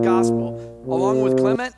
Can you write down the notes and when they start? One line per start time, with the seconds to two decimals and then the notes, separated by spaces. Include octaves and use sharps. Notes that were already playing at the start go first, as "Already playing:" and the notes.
Already playing: A#2
0.86 C3